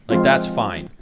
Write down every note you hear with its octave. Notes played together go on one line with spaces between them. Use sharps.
F3 G#3 C4 F4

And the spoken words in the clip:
Like that's fine.